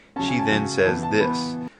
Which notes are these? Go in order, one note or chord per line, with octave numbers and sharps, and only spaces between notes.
C#3 F#3 C#4 A5
G#5
A5
C#3 F#3 C#4
E3 B3 A5
A5
E3 B3 B5